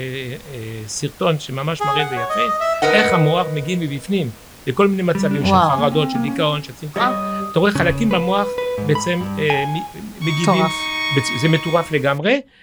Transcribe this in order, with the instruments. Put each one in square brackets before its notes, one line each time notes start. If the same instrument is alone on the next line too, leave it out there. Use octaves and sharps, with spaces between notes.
[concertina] G#4
F#5
C#5
D#5
D#5
E5
[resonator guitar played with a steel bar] A#4 B4 D#5 F#5
[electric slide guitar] G3
D4
F#2
G#5
A#3
C4
A#3
C#4
[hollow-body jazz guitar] G3 C#5 D#5 [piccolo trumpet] D#6
[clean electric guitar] C#3
B4
B4
G#2
B5
G2
G#5
[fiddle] D#4 C#6